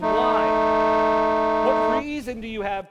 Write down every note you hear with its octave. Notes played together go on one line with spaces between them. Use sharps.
A3 D#4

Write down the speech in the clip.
why. What reason do you have